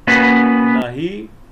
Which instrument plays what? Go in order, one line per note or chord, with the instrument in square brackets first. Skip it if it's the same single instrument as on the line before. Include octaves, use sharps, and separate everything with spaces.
[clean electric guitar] A#3 B3 C#4 F#4 B4